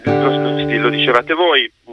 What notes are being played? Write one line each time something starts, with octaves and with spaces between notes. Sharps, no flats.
D3 G4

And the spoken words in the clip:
lo, lo, lo, dicevate voi,